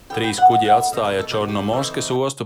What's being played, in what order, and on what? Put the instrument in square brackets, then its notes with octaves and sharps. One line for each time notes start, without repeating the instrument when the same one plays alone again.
[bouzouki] A2 G3 B3 G5
G5
F#5
D#5
F#5
E5
B2 A3 D#4 D#5
B4
A4
G4
F#4
G4
E3 A3 C4 D#4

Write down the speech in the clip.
Trīs kuģi atstāja Čornomorskas ostu,